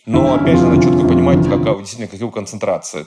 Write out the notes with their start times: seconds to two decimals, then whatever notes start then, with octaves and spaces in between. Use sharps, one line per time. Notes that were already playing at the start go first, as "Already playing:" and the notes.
0.14 G1 E4
0.34 C#4
0.44 F2 C3 E3
0.54 F4
0.73 G1
1.03 F2 C3 E3
1.32 G1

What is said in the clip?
Но, опять же, надо четко понимать, какая действительно какая концентрация.